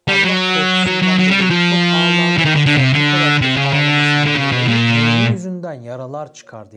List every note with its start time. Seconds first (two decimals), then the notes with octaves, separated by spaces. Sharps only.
0.08 G3
0.24 F#3
0.86 F#3
1.02 F#3
1.19 F#3
1.30 G3
1.40 F#3
1.50 F3
2.38 E3
2.45 D#3
2.56 D3
2.66 D3
2.77 C3
2.93 D3
3.41 C3
3.57 C#3
3.73 D3
4.26 D3
4.36 C#3
4.52 B2
4.68 A#2